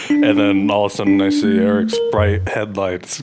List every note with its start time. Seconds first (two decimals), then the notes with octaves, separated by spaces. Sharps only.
0.10 D4
1.07 D4
1.45 A3
1.93 A#4
2.18 F#2